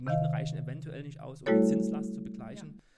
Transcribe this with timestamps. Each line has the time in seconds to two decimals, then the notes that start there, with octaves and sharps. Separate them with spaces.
0.07 C3 D#3 D#5 F5
1.46 G3 A3 E4 F#4 A4 C#5